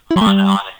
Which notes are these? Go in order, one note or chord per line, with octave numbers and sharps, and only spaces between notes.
E4
F#3
A3
G3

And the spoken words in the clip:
on on a